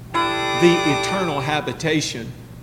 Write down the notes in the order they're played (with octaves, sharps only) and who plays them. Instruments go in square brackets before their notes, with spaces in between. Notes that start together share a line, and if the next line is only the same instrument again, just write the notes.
[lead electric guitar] D4 [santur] E4 [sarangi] G4 [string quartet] A4 D6 D#6